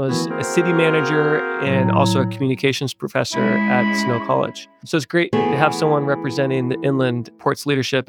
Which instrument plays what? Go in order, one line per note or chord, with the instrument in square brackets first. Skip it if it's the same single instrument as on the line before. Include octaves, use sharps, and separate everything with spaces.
[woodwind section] D#3 E3 A3 B3 E4 F#4
A#3 C4 F#4 G#4 A#4 C5
A2 F#3
[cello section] G#3 C#4 [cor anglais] E4
[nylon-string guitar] E3 A3 B3 G#4